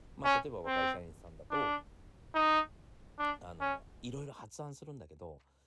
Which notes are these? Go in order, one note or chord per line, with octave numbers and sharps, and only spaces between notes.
C#4
C4
D4
D#4
D4
C#4